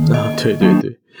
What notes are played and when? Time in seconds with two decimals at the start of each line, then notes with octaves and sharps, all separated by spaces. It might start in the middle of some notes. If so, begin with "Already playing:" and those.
Already playing: D#3 A#3
0.14 D#5
0.61 F#3 A#3 D4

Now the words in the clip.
啊，对对对，